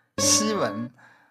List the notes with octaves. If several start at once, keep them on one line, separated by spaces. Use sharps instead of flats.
D4 C#5